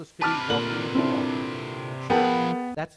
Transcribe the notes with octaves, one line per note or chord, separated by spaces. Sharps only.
C3 B4 A5 D6 F6
A#2 D3 A#4 F#7
C4 D4 E4
F3 B3 G#4 A#4 G5 A5 B5